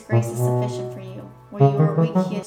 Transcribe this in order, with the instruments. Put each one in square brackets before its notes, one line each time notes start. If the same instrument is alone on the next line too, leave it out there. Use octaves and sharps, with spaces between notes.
[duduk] A#2
B2
C#3
D#3
E3
F#3